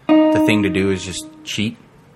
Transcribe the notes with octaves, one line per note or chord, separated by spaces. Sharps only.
D#4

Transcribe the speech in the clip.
the thing to do is just cheat